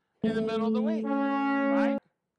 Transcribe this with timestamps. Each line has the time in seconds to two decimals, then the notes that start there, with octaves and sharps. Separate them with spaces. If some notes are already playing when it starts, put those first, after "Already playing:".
0.24 A3
1.05 C#4